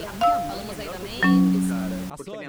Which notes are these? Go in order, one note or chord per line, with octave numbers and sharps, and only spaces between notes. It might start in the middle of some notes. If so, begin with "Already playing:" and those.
F5 E6
F#3 C#4